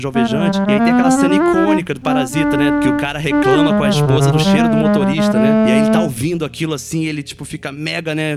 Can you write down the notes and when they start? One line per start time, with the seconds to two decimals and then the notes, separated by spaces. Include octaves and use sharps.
0.15 A#3
0.28 A3
0.40 G3
0.53 G3
0.66 G#3
0.78 A#3
0.91 B3
1.04 C4
1.17 C#4
1.29 D4
1.41 F4
1.54 E4
1.67 D#4
2.05 C4
2.30 D4
3.31 D4
3.44 G4
3.56 D4
3.69 G#3
3.82 G#3
3.94 D3
4.07 C3
4.19 C#3
4.32 D#3
4.45 G3
4.58 A#3
4.70 A3
4.83 G#3
4.99 G3
5.17 G#3
5.33 A3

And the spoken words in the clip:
de alvejante. E aí tem aquela cena icônica do Parasita, né? Que o cara reclama com a esposa do cheiro do motorista, né? E aí ele tá ouvindo aquilo assim, ele, tipo, fica mega, né?